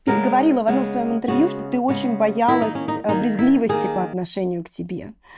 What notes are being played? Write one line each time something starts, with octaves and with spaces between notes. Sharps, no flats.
C#3 G#3 B3 A#4
C#3 G#3 B3
C#3 G#3 B3 F#4
C#3 G#3 B3
D#3 A#3 E4
D#4
C#4
D#4
D#3 A#3 D#4
E4
D#3 A#3 G#4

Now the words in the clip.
говорила в одном своем интервью, что ты очень боялась э, брезгливости по отношению к тебе.